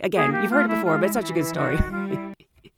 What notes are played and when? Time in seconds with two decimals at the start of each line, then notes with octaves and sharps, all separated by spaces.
0.15 A#3 G#4
0.32 G4
0.50 A3 F4
0.67 E4
0.85 G#3 F4
1.02 E4
1.13 F4
1.20 E3 E4
1.38 E4
1.55 D#3 F#4
1.90 G3 F4
2.08 E4